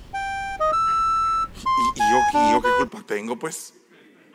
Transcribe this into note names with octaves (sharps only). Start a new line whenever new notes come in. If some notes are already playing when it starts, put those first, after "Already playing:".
G5
D#5
E6
C6
G#5
D4
B4